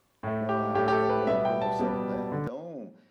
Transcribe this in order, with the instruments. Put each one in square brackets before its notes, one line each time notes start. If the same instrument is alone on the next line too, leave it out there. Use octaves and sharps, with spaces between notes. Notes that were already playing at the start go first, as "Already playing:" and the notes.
[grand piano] A2 A3
G4
A2 A3 G4
G4
A4
B4
B2 G3 B3 E5
G5
A5
B2 G3 B3
D3